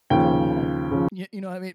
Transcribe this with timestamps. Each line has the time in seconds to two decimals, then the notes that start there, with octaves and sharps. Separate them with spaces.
0.10 D#2 C#3 F3 G5
0.91 C#3 F3